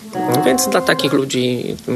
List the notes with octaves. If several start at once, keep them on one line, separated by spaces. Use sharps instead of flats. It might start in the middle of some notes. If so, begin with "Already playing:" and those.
A3
F#3 D#4
C4 F#4
C5
C#4